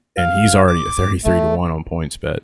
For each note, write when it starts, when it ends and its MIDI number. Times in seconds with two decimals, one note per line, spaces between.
0.17 0.61 77
0.68 1.12 86
1.24 1.55 57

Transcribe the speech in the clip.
and he's already at 33 to 1 on PointsBet.